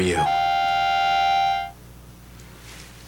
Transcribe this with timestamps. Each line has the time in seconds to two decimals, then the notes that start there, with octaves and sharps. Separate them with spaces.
0.16 G#5
0.26 F5 G5